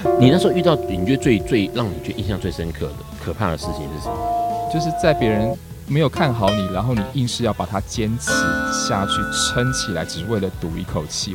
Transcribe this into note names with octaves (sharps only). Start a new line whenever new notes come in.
F4 F#4 D5 F5
G#3 F#5 G#5 D#6
A#3 D#4 E4 A#5
A4
F4
C#4 D#4 A4 C#5
F4
D#5
C3
A3 C4 D4 E6 F#6